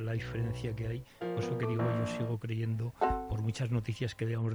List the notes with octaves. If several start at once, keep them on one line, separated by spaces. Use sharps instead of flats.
B1 B2
A#2 F3 F5
G#2 B3
A3 D6
A#1 E3 A#3 D4
C4 F#4 A4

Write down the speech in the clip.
la, diferencia que hay. Por eso que digo, yo sigo creyendo, por muchas noticias que veamos